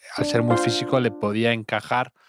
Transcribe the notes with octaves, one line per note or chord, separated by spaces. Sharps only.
D4
F4 C5 F5 C6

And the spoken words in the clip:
al ser muy físico le podía encajar